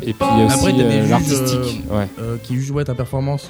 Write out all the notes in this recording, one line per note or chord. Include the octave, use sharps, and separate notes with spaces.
C4 C#4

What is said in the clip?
Et puis aussi après, t'as des euh, juges, l'artistique. ouais. euh, qui juge ouais, ta performance.